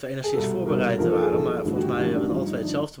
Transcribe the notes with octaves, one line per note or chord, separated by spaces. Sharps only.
G#4
C2 B2 A4
C2 B2 A#4
A#1 A#2 F3 A#4
A4
G#4
A#1 A#2 F3 A4
A1 G2 D3 F3
F#4
G4
A1 G2 D3 F3 D4
C#4
D4
D#4
G1 G2 D3 F3 F4
D#4
D3 F3 D4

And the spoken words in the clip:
we enigszins voorbereid waren, maar volgens mij hebben we het alle twee hetzelfde